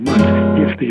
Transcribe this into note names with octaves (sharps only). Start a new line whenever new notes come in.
G#3 A3 B3 E4 G4
F#2 B2 F3 G3 G#3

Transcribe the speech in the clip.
months if the